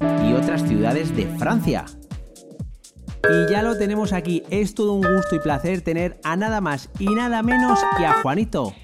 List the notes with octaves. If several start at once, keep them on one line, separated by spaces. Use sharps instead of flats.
E3 D4 G#4 E5
G#4 B4 D#5 G6 G#6
D5 D#6 A6
D#6
A5
G4
A#5
A#5
A4